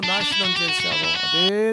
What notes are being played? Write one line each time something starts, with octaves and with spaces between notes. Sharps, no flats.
D4
D4
E4
F#4
G4
F#4
F#4
E4
E4
F#4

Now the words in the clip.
నాశనం చేశావో అదే